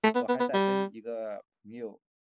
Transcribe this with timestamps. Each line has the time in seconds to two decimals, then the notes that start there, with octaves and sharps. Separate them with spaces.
0.04 A3
0.15 B3
0.29 B3
0.40 B3
0.54 G3